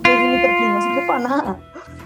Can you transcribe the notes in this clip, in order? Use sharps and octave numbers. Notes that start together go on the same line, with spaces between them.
F4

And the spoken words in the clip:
Yo dije, mi perfil no sirve para nada.